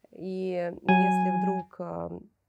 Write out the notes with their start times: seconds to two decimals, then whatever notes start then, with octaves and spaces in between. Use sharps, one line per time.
0.89 F#3 G#5